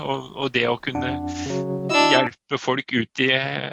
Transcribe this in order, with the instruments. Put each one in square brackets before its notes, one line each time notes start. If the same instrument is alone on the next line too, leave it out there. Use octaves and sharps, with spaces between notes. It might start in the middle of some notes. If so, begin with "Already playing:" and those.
[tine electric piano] F2 D4 F#5
C#3 F#3
[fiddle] D4 E6 [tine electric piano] E4 F#4 D#5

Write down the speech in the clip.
Og, og det å kunne hjelpe folk ut i